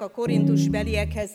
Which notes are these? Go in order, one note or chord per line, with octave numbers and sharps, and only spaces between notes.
D#3 F#3 C#4
D#2